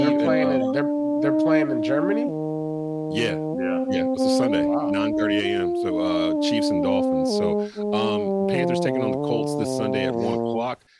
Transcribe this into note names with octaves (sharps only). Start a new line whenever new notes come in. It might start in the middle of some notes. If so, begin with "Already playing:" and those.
Already playing: D4
C4
D4
D#4
D#4
D4
D#3
C4
C4
C4
D4
D4
D#4
F4
D#4
D4
C4
G#3
G#3
G3
F3
C3
D3
C3
A#2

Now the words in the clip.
they're in, playing uh, in they're they're playing in Germany. Yeah, Yeah. yeah. It's a Sunday, Wow. nine thirty a.m. So uh, Chiefs and Dolphins. So um, Panthers taking on the Colts this Sunday at one o'clock.